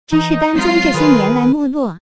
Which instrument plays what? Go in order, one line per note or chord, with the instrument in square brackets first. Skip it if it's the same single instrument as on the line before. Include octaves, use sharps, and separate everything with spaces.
[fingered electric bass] E3 [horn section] D#4
[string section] F#3 F4 C7 [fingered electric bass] G#3 A3 C4
[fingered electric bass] D#3 [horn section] G#4 A#4 [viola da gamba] B4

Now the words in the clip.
只是丹宗这些年来没落。